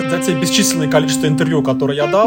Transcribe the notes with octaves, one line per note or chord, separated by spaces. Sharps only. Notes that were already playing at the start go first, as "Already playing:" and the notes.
Already playing: C4
F4